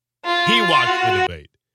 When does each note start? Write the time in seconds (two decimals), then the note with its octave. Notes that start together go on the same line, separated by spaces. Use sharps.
0.25 F4
0.56 F4
0.87 F#4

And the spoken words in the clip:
He watched the debate.